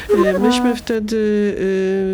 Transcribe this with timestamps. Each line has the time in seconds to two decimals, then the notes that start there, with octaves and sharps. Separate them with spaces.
0.09 G#4
0.17 F4
0.25 D#5
0.33 C#5
0.40 B3